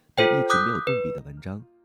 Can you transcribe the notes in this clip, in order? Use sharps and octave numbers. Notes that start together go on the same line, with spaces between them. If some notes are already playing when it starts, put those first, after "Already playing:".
F4 A4 C5 G5
D6 D#6 F#6 G6 B6
B4